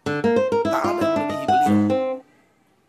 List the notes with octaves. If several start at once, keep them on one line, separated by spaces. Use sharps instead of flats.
D3
A#3
C5
A#4
E4
F4
E4
D4
D#5
F#5
G#2
C4